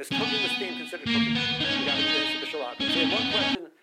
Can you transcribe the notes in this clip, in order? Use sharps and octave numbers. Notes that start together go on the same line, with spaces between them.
C#4
B3
A#3
B3
D#4
C#4
C#4
D#4
C#4
D#4
C#4
B3
D#4
C#4